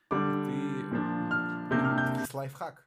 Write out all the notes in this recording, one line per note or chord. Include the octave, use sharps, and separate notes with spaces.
D3 G3 D4 D6
A#2 F3 A#3 D4
F6
C3 A#3 D4 G6
F6
G6